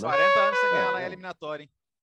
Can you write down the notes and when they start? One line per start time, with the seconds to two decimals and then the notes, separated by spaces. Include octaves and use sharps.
0.12 C#5
0.52 B4